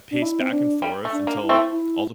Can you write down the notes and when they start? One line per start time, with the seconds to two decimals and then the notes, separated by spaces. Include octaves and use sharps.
0.11 D4
0.22 E4
0.40 C4
0.52 D4
0.82 G3
1.05 A3
1.12 D4
1.27 A#3
1.43 E4
1.49 A3 C4
1.72 E4